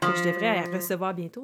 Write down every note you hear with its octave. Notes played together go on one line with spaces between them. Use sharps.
F3